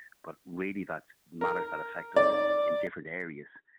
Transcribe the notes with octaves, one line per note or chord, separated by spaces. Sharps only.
A#4
D5